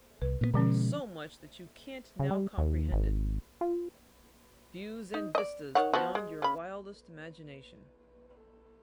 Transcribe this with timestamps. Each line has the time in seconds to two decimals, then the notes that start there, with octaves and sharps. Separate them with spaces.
0.22 C2 B4
0.41 A#2 D3 B3
0.54 B2 D3 F3 G#3 C#4
2.19 C#3
2.31 G3
2.58 D#2
2.92 G#1
3.61 F4
5.14 D#4
5.35 D5 D#5
5.75 D#3 C#5 F#5
5.93 F3 B3 F#4
6.15 G#3
6.42 C#3 B5